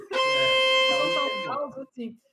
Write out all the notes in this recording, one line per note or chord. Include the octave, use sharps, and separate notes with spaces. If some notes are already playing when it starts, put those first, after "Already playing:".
C5 C6